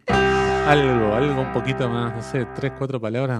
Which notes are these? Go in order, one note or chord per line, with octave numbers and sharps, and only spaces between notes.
C2 G4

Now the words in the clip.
algo, algo Sí. un poquito más, no sé, tres, cuatro palabras.